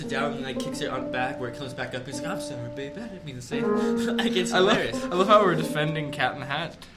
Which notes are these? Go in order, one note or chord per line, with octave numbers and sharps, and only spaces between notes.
A#3
C4
A#3
C4
D4
D4
D4
A#3
G#3
A#3
C4
C4
A#3
G#3
A#3
C4
D4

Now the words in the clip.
it down and like kicks it on back where it comes back up. He's like, "I'm sorry, baby. I didn't mean to say it." like it's I hilarious. love I love how we're defending Cat in the Hat.